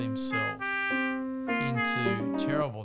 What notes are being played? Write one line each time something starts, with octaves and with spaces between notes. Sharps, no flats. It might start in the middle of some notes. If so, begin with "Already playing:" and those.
Already playing: C4
G#4
G4
C4
A#3 F4
G#4
G3
C#4
D#4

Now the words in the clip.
himself into terrible